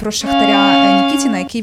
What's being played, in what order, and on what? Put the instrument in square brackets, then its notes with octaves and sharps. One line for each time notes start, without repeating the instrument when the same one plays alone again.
[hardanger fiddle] C#4 F5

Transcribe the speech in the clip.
про шахтаря Нікітіна, який